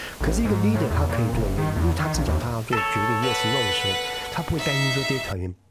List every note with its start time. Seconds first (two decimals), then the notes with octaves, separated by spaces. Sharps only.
0.21 A1
0.45 G#2
0.74 A2
0.90 E2
1.09 A#2
1.33 F#1
1.58 D#3
1.76 E2
1.99 D#3
2.14 A#1
2.28 D#2
2.73 A4 C#5
3.22 B4 F#5
4.55 D#4 E5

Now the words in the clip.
可是一个 leader，他可以做一些，因为他至少他要做决定 yes no 的时候，他不会担心说这些团员。